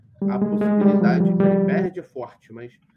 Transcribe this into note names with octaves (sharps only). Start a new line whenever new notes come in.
G3
G#3
G#3
G3
F3
G3
G3